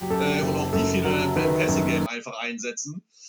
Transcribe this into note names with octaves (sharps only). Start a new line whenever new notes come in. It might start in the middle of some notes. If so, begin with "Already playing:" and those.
Already playing: F#1 F#3 G4
F#2 A4
F#1
F#2 A4
F#3
D#3 B4
F#2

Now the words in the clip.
äh, und auch die viel mehr im, Passing Game einfach einsetzen